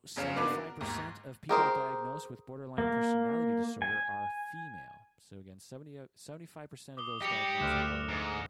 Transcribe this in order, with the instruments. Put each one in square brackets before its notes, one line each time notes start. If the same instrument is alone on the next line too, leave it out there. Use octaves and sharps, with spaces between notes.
[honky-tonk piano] G1 C#3 C#5 F5 E7
A#3 B3 D4 D#4 F#4 B4
A#4
D#2 G#2
[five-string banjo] G4 A#4 C5 [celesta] G#4 A#5 D#6
[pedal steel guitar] A#3
G#5
[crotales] D6 D#6 G7
[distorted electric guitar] G4 D5 [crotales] A#6 C#7 F7
[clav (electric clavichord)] D2 D3 [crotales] F6 F#6 E7
[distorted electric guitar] G#2